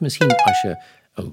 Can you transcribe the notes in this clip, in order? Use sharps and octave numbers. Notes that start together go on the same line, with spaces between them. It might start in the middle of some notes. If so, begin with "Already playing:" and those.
B4
F5
G#5
F#5